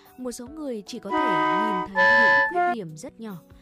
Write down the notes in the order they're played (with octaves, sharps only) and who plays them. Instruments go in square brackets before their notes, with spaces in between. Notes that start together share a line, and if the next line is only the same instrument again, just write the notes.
[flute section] D#4 F#4 B5
[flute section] C#5 B5 [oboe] A5
[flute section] F4